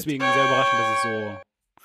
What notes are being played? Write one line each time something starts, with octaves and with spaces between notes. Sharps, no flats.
C#5 G5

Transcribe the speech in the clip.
Deswegen sehr überraschend, dass es so